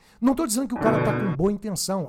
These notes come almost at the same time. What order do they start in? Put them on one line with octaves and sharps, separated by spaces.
F2 D3 B2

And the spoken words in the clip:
Não tô dizendo que o cara tá com boa intenção.